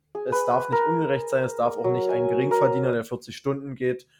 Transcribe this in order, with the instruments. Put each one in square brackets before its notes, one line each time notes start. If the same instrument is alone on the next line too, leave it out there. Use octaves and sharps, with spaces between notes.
[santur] G#4
B4
A#4
F#3
G#5
A#4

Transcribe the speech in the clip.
Es darf nicht ungerecht sein, es darf auch nicht ein Geringverdiener, der 40 Stunden geht,